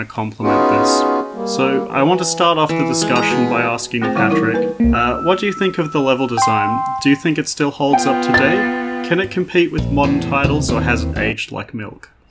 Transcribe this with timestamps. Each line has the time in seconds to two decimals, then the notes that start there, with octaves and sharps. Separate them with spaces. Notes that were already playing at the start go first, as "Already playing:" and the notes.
0.43 B3 C#4 D#4 F4 F#4 G#4
1.33 G3 A#3
1.89 E3
2.69 E3
3.02 G#3
3.16 A#5
3.31 B2
4.02 A3 C4 F4 G#4 C5 G5
4.16 D3 G3 E4 C#5 F#5 D6
4.30 E3 D#4 E4 A#4 C#6
4.54 A#3 B4
4.80 C2 A#3
4.94 E6
6.37 G5 C6
7.93 B3 F4 G5
8.34 A6
9.78 A#1
10.03 E2 A2 C3
10.44 D2 C3 E3
10.68 D#2 D#3 E3 C4
11.16 A1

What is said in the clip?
of complement this. So I want to start off the discussion by asking Patrick, uh, what do you think of the level design? Do you think it still holds up today? Can it compete with modern titles, or has it aged like milk?